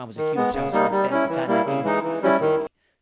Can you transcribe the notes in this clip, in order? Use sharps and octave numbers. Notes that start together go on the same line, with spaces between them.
D#3
G#3 B3
C#3
G3 A#3 D#4
G3
C#4 E4
E3
G3 A#3 E4
C#3
E3 G#3 D#4
E3
G3 C#4 E4
D#3